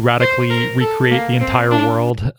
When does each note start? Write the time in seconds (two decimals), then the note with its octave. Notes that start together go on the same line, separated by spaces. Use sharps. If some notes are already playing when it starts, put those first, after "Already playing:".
0.20 C5
0.51 A#4
0.80 A4
1.11 A#3
1.41 C4
1.71 D4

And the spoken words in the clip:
radically recreate the entire world